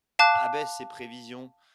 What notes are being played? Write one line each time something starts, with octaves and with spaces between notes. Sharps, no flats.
F5 A5 D6 F#6